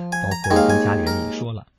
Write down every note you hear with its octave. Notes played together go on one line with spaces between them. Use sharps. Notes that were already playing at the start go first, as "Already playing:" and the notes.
Already playing: F3
G#5
A#5
G#5
D#2 D#3 G#3
F5
G#5
A#4